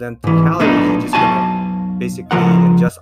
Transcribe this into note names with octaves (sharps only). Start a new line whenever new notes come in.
G#2 E3
B1 B2 A3 D4 D#4
B1 E3 F#4 G#5 A5
C#2 F3 A#4 F#5